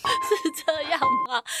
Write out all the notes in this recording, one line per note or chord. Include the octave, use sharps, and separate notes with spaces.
C#6
C6
C6